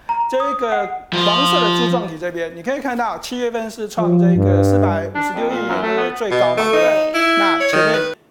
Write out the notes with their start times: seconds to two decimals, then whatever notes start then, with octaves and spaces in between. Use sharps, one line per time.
0.09 A#5
0.40 D#6
0.72 F#5
1.13 F3 C5
3.98 F3
4.36 G2
5.15 D4
5.34 F2
5.50 A#2
5.69 F#2
5.83 A3
5.97 B3
6.31 B2
6.57 A3
6.73 D#4
7.14 E4
7.60 C#5
7.73 D#3
7.94 B4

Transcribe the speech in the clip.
这个黄色的柱状体这边，你可以看到七月份是创这个四百五十六亿元这个最高嘛，对不对？对。那前面